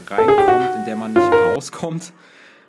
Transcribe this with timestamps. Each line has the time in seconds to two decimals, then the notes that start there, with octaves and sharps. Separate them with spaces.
0.18 A4
0.28 G#4
0.38 G4
0.48 F#4
1.16 F4
1.32 A#4